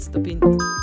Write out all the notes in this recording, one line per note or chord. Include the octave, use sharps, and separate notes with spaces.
G2
F3 A#3 F4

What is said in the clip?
stopinj.